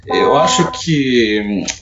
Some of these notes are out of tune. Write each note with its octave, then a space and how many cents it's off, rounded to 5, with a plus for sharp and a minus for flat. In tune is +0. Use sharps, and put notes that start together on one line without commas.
B3 +45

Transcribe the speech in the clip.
Eu acho que